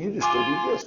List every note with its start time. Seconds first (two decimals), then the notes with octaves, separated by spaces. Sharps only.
0.21 F4 G#5 C6 D6